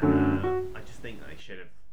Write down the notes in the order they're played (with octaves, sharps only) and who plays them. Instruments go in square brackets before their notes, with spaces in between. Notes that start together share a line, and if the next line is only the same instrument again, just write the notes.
[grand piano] F#2 D3 F#3 A3 A4
F#4